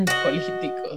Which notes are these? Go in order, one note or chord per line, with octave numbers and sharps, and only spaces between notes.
F#4 D#5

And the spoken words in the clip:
políticos.